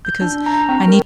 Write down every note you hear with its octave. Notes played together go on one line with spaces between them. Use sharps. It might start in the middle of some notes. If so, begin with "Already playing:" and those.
G6
D4
A#5
C4
A#4